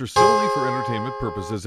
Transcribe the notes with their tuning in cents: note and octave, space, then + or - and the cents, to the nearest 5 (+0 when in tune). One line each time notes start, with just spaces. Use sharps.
G#4 +0 C5 +30